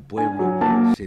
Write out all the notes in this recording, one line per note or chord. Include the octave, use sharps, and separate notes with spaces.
D4 G#5
F#3
A#3 A5